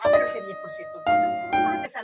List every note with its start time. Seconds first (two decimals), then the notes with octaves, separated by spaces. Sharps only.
0.05 D5
0.13 D#5
1.07 F5
1.53 G5